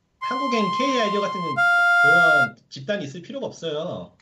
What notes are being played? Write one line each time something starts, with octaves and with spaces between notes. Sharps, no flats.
C6
F5